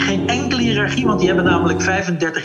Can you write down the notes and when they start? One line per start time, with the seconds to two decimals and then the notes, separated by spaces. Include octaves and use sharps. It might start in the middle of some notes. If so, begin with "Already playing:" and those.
Already playing: F#2 C#3 F3 C#4 F4
0.18 F#2 C#3 F3 F4 G#4
0.61 C#2 C#3 F3
1.03 C#2 C#3 F3 F#4 A#4
1.24 F4 G#4
1.37 F4
1.44 F#2 F3 D#4 F#4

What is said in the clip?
Geen enkele hiërarchie, want die hebben namelijk 35